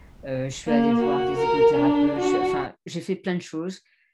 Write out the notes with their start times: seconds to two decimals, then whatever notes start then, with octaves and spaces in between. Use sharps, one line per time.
0.67 A#3
0.99 F#4
1.38 A#4
1.74 D4
2.19 F#4